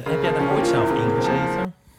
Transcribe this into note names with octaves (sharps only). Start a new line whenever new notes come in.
C#3 A#4
F3 A#4
C#4 G#4
G4
A#3
F4
E2 E4
C#3 C4
E2 A#3
C4
F3
A#3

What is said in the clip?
heb jij daar ooit zelf ingezeten?